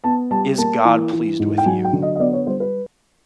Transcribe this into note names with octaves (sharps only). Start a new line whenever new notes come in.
B3 A5
G3 A5
A#3 A5
E3
E3
G#2
G5
F#3 G#5
G5
D3
D#5
D#5
B3 D5
C#5
G3 C5
B4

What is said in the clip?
Is God pleased with you?